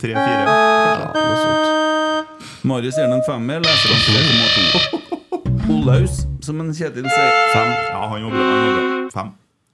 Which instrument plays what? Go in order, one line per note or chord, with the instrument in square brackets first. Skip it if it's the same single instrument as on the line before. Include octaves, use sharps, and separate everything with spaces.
[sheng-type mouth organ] C#4 G5
A3 G#5 D#6
D#4 G6
[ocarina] D#5
[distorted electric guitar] D5 D#5
[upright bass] B1
G#3 A3
G#2 C3
C#2
C#2
[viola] A4 F5
C4 F#4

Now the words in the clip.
tre-fire, ja, kanskje. Ja, noe sånt. Marius gir den en femmer, leserne 3,2. Olaus, som en Kjetil sier. Fem. Ja, han var bra. Han var bra. Fem.